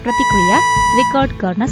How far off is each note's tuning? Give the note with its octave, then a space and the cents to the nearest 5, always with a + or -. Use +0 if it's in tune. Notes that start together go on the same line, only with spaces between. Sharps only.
B5 -10